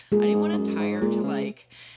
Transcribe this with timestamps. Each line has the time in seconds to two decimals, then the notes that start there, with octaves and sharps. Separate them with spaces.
0.12 A#2 G#3 G#4
0.28 F#2
0.34 G#2
0.53 G#2
0.58 F#2
0.79 G#2
1.01 A#2 G#3 G#4
1.23 C#3